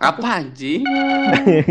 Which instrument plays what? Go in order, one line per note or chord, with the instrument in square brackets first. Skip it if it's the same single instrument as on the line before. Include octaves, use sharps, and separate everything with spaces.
[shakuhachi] C#4 [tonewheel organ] F#5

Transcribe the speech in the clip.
Apa anjing?